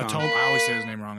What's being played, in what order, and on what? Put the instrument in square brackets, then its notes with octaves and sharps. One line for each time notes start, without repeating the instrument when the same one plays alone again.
[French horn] A#3 [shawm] B4